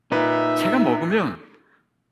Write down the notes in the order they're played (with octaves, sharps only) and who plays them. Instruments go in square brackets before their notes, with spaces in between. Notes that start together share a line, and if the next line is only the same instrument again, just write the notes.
[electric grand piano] A#2 B4 [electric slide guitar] D#4 [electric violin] E5